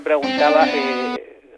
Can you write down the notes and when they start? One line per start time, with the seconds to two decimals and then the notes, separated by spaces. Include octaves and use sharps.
0.24 C4
0.38 D4
0.61 C4
0.67 B3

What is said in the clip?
preguntaba eh,